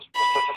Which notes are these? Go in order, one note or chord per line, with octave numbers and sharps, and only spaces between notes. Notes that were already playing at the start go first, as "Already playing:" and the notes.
B5